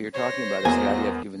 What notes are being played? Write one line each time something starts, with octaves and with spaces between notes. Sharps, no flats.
C5 C#5 A#6
E2 F#3 G#3 A#3 B3 G#5